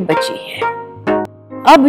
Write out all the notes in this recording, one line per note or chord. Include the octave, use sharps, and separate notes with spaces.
A#4
C5
A#4
G#3 D#4 F#4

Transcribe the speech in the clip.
बची है। अब